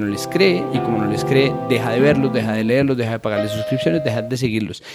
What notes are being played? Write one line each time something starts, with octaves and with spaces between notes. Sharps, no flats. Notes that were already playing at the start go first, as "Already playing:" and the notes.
C3 E3 G4
D2 F4 F#5
A3 B4 F5
C4 D#5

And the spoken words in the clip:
no les cree y como no les cree, deja de verlos, deja de leerlos, deja de pagarles suscripciones, deja de seguirlos.